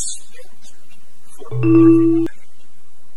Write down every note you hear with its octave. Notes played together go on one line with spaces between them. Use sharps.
B2
E4
E4